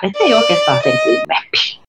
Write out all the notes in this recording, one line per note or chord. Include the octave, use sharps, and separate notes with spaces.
D5
D#5